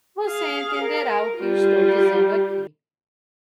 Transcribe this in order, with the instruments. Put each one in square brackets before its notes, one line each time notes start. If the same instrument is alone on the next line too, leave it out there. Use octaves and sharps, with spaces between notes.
[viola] G#4 F5
A#4
G3 F4